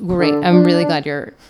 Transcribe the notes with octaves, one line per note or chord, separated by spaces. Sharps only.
D3
D4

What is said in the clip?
Great. I'm really glad you're